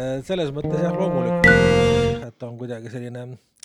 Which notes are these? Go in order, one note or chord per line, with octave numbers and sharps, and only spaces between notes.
D#3 F3
F1 D#2 A#3 F#6 B6